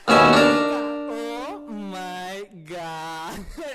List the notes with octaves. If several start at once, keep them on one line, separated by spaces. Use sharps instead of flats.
D#2 B2 C#4 E5 G#5
D4 A#4